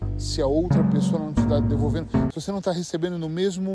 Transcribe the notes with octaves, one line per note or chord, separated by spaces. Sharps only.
G1
C#3 F#3 G#3
A#1 G#2 A#3
D#1 A1 A2 C3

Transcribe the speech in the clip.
se a outra pessoa não te está devolvendo, se você não está recebendo no mesmo